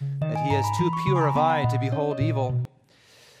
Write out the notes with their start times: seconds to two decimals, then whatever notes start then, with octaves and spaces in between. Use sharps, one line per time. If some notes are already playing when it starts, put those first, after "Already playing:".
Already playing: C#3
0.21 D#3 D#5
0.36 G#5
0.50 G#2 A#5
0.64 B5
0.79 E3 B5
0.93 C#6
1.07 C#3 B5
1.16 G#5
1.21 A#5
1.35 B3 B5
1.50 F#5
1.64 A#2 D#5
1.92 C#4 C#5
2.11 D#5
2.20 A#2
2.49 B2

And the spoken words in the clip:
that he is too pure of eye to behold evil.